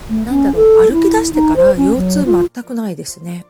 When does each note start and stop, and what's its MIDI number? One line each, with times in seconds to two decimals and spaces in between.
0.10 0.24 57
0.30 0.54 61
0.55 0.92 69
0.92 1.31 64
1.33 1.56 63
1.56 1.70 72
1.77 1.92 61
1.96 2.22 54
2.26 2.44 65